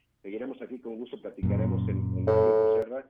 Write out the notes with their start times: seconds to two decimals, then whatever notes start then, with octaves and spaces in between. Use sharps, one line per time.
1.43 F#2 A#2
2.27 A2